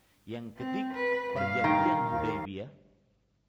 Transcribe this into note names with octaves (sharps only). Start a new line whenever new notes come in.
C4
B4
G2 F5
D#3
D#2 F5